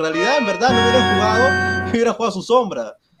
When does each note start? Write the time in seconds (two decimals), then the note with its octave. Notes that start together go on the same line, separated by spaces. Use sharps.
0.14 A#4 D#5
0.69 F#2 B2 G3 F#4 A#4 G#6
1.33 G6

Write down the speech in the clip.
realidad, en verdad, no hubieran jugado, hubieran jugado a su sombra.